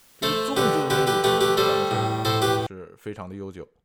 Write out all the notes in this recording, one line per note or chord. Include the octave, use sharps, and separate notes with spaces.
A3 A4 C5
D3 G4 B4
D3 G4 B4
G4 B4
A3 G4 B4
G4 B4
G3 A4 C5
A2
A2 A4 C5
G4 B4